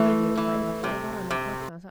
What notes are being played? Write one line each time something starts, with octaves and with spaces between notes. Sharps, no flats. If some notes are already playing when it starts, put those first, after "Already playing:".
Already playing: E3 A3
E3
C3
C3